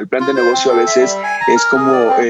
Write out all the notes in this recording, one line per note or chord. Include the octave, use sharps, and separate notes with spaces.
F4
C5
C4
A4
E5
G3
G#5
A#5
A#4
G#4
D5
C4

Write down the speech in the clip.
El plan de negocio a veces es como